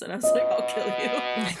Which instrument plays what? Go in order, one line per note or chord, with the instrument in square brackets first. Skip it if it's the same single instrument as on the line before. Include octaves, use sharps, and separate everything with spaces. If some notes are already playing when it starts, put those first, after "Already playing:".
[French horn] B2 [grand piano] D#5